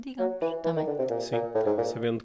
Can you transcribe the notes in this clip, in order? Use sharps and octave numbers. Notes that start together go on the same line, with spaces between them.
F#3
E3
E3
D#3
D3
C3
A#2
A#2
A2
G#2
A#2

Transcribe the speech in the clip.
digam-nos também. Sim, sabendo